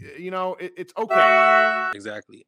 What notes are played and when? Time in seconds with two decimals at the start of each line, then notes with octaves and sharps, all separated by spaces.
1.10 A3 F#4 E5